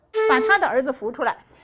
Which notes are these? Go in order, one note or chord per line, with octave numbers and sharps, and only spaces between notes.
A4